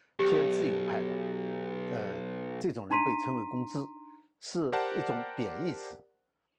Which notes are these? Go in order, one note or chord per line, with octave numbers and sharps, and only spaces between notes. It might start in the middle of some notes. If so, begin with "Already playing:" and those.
B1 G4
D4 D#4 A#5 C6 B6 D#7
G4 A#4 C5 D5 F#5 A5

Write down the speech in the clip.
偏自由派的，呃，这种人被称为工资，是一种贬义词。